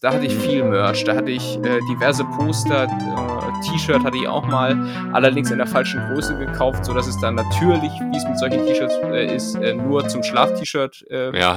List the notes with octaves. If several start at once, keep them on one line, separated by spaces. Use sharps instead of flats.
B3 C5
G3 C5
B4
A2
D#4 C5
A3
B2
B3 B5
C6
B5
E3
A5
C3
A2 A5
D#4
G5
G3 A5
G5
E2 B5
A5
G3 B5
B5
D#3
B3 B5
C6
G3
B2
E6
B3
F#3
B2
A3 G6
F#3 G6
F#6
A2
G6
G1 F#6
E3
F#2
B5
G3 C6
C6
E3
A5
G2
G5
G2 F#5
B3
E5
F#3
D#4 C5
D#5
C5
B3
D#5
E3
A3 C5
F#3
C5
A2
C5
A3 D#5
F#3
C5
D#5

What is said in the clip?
Da hatte ich mhm. viel Merch. Da hatte ich äh, diverse Poster, äh, T-Shirt hatte ich auch mal, allerdings in der falschen Größe gekauft, so dass es dann natürlich, wie es mit solchen T-Shirts äh, ist, äh, nur zum Schlaf-T-Shirt äh, ja.